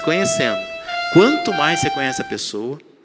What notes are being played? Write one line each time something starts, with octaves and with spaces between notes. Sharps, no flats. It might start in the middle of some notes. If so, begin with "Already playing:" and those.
Already playing: E5
F5
G5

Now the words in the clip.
conhecendo. Quanto mais você conhece a pessoa,